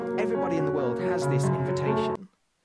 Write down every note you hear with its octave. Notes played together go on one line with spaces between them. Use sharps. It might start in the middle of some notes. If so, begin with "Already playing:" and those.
Already playing: F#3 A#3
F#3
C#4
F#4
A#3
F#3
C#3
F#2
F#3
A3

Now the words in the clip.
Everybody in the world has this invitation.